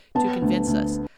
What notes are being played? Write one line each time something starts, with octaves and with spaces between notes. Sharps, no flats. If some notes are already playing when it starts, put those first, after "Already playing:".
B3 A5
D2
D2